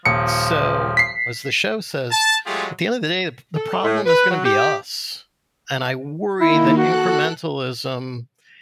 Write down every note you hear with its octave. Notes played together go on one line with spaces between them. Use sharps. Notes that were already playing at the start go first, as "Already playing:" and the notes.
D#1 F3 C#7
B6 C7
A5
F#3 G#3 A3 F4 G4 G#4
A4
A2
B4
F#3
G4
D#3 A#3 D#4 E4
F#4 A4 F#6